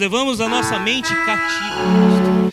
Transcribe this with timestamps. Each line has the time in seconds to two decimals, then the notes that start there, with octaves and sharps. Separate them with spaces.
0.45 A2
1.03 E4
1.34 G#5 F6 F#6
1.71 D2 F#3 A3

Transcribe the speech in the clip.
levamos a nossa mente cativa a Cristo.